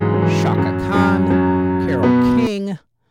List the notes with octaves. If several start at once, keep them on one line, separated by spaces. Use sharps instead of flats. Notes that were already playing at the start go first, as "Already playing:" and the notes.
Already playing: G#2 C#3 E3 F#3 G#3 C#4
F#3
E3
F#2 F#3
F#2 F#3
F#2 F#3
B2 B3